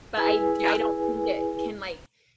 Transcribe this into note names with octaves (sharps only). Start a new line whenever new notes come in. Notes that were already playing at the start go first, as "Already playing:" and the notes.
E4 G#4 B4 G#5